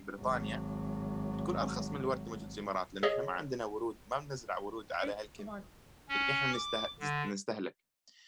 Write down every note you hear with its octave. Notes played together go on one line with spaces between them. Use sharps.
G#1 F#3
G#4 C#5 D#5
C#4
D6
D3